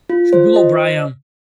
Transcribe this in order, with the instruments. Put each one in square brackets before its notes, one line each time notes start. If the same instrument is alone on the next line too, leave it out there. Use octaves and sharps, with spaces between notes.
[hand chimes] F4
C5
D#5